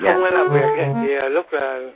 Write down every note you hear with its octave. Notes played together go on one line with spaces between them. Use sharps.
F#4
F#4
D3
A4
C#3
A#3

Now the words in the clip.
dạ. không có làm việc thì lúc là,